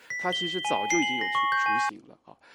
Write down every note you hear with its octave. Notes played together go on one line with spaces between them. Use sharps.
B6
G7
G#5
C7
F#7
A#6
C#6
G6
G#5